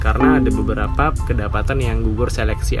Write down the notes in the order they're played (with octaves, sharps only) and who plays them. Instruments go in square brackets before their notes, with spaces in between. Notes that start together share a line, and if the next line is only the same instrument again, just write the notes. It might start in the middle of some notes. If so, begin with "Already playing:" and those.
[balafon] C4 G4